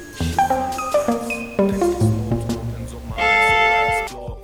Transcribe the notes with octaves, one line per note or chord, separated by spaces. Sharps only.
E2
G5
C4
D#6
D5
A#3
D#7
G3
F4
A2
A#2
A#2
A4 F5